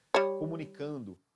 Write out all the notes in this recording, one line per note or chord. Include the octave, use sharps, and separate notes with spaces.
G3 C#5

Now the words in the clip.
comunicando